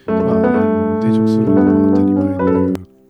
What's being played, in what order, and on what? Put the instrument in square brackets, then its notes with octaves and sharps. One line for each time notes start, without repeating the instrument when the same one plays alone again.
[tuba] F#2 [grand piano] A3
[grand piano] A3
A3
B3
[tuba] G2 [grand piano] A3
[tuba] A2
[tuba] G2 [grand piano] A3
[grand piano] B3
A3
B3
C#4
[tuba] F#2 [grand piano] B4
[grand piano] A4
B4